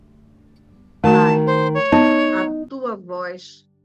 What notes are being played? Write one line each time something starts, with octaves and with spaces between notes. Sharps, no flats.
D#3 A3 F#4 A5
C5
C#5
B3 D#4